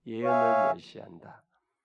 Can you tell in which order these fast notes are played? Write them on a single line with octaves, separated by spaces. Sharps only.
C#5 F5 G#5 E5